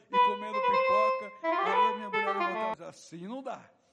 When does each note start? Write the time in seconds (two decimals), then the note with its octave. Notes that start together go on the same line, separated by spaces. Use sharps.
0.13 B4
0.53 C5
0.63 B4
0.73 C5
0.84 C5
1.44 E4
1.52 F4
1.58 G4
1.66 A4
1.73 B4
2.13 A4
2.27 G4
2.40 F4
2.53 A3